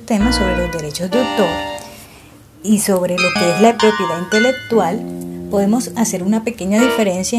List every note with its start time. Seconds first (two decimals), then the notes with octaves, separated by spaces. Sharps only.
0.21 A#1 A#3 D#4 B4
1.12 G3 D4 F5 A5 A#5
3.18 D#6 E6 G6 C7 D7 D#7
3.36 G#3 F#5 D6 G#6 D#7
3.79 A#5 C6 D6 F#6 G#6 A6
4.32 F#6 A6 C7
4.73 F2
6.78 B3 E4 A#4 D5